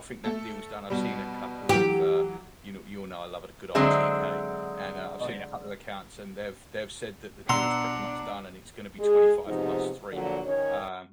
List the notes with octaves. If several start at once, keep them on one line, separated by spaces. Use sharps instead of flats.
A3 A4
B2 G3
E3 F#3 G4
D3 F#3 G#3 C4 E5
B2 D4 F#5 A#5 C6 E6
G#3 G#4
G#2 C3 F3 B3 D#4
A#2 D3 F3 F#3
D#3 C#4 C#5